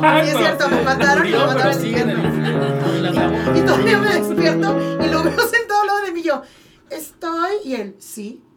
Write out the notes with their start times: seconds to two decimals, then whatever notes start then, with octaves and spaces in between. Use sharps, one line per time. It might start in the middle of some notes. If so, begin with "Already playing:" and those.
Already playing: D#3
0.10 C#4
0.40 C#4
0.71 E2
1.02 E3
1.33 C#3
1.64 E3
1.93 D#2
2.24 D#2
2.55 C#3
2.85 E3
3.16 E2
3.47 C3
3.78 G#3
4.08 G#3
4.37 E3
4.69 C#4
4.99 E2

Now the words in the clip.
Sí, es cierto, me mataron y me Murió, mataron pero sigue en el infierno. Ah, en las de Avon. Y todavía me despierto y lo veo sentado al lado de mí. y Yo, estoy. Y él, sí,